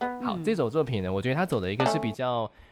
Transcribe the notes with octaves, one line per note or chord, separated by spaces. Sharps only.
B3
D4
A3 C#4